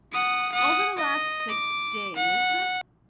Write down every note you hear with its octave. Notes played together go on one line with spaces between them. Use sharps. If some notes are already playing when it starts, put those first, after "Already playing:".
F#5 D#6
F#5 D#6
D#5
D6
F#5